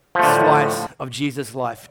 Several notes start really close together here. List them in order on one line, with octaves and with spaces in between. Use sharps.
F3 A3 D3 A2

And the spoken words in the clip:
slice of Jesus' life.